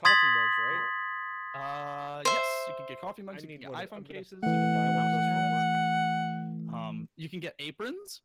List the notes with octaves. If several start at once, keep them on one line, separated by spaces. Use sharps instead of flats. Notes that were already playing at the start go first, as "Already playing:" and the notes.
C6 D#6 G#6 A6 B6 F#7
C5 E5
E3 A3 F#5